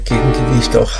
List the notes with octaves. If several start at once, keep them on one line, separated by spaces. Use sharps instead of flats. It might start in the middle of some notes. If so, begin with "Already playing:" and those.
A#3 D4 D#4 F#4 G4 A4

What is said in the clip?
Gegengewicht auch